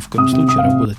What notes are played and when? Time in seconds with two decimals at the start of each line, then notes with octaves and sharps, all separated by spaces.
0.17 C3 D#6
0.32 C3
0.48 C3 D#6
0.58 F5
0.63 C3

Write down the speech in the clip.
в коем случае работать